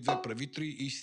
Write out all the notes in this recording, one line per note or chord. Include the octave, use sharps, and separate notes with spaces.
F#4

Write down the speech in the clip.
две, прави три и ще